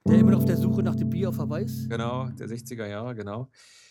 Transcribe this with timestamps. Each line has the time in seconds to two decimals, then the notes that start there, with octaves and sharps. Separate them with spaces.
0.06 G2 C3 A3